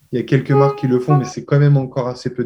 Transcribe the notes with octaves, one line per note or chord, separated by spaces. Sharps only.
G#4
F#4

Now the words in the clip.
Il y a quelques marques qui le font, mais c'est quand même encore assez peu